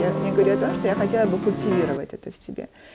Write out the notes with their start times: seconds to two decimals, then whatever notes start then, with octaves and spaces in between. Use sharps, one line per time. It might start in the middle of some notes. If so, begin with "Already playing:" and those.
Already playing: F#2 D#3 G3
0.15 C4
0.42 C4
0.70 G2 F3
0.88 F#2
0.96 G2 C#3
1.24 G#2 F3
1.42 A2
1.52 C#3
1.61 B2
1.71 A#2
1.79 A2 F3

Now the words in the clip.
Я, я говорю о том, что я хотела бы культивировать это в себе.